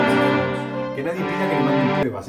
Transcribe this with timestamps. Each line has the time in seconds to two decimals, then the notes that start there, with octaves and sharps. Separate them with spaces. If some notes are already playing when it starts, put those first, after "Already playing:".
Already playing: C3 G3 A#3 D4
0.23 C5
0.70 C5
1.18 D3 G3 D4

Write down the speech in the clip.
desafíos, que nadie pida que le manden pruebas,